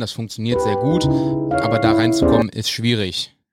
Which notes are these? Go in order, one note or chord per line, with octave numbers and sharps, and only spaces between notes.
G4 B4
D#4
C#3 E4
C#5 F5
E4
B3 C#4 G4 G#4 C5 D5